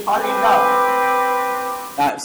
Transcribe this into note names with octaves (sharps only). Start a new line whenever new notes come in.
C4 B4 D6